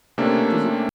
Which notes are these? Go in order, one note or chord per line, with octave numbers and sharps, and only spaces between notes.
C3 A3 A#3 C#4 D4